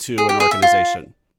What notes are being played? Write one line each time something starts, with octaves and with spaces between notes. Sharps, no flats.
G#4
G4
G#4
E5
F4